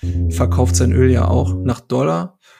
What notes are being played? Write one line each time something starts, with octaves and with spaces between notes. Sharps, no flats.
F2
F2
E2
F2
F#2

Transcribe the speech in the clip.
verkauft sein Öl ja auch nach Dollar